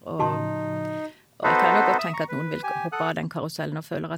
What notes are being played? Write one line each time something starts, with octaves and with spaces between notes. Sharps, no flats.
A2 C#3 F3 D#4 F#4 A5 C6
B3 D#4 F#4 A4 B4 C5
E5 D#6 E6
A#5 C#6
B4
G4 G#5
A4 F#5 D#6 F#6